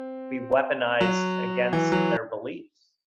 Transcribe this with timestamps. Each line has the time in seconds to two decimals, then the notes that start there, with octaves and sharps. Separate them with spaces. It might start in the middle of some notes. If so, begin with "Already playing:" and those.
Already playing: C4
1.01 F#3
1.73 E3
1.92 F#3